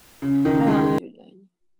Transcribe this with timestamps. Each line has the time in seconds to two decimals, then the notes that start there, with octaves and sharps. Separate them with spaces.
0.22 C#3
0.45 D#3
0.67 D#3 G#3